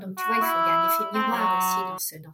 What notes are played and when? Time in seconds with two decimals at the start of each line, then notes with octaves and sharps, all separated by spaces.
0.18 F#4
0.41 E4
1.14 C4
1.32 F#3